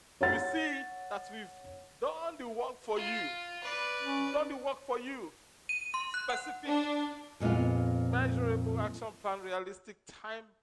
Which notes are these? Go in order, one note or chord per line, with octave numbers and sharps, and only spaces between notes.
C#5 F#5 A6
F4
B4 D5
C#4
D#7
C6
F#6
F#5
D4
F2 A#2 G#3 B3 F4